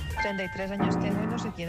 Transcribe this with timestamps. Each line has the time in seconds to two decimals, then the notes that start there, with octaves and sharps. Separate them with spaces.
0.17 A5 G6 C7
0.79 A#1 F2 G#2 B2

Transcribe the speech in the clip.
33 años tengo y no sé quién